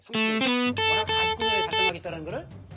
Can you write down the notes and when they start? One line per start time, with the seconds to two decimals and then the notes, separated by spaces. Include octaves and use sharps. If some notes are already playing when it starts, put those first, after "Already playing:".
0.15 A3
0.41 C4
0.46 B3
0.78 A4
1.09 A4
1.41 A4
1.73 A4